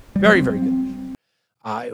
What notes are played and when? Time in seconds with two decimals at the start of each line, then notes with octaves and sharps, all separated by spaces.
0.16 G3
0.25 F#3
0.35 C4